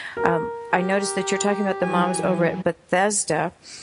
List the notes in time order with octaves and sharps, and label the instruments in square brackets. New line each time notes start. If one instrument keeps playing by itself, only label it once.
[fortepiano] A#4
[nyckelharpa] G4
[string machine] E3 F#3 [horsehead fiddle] G#5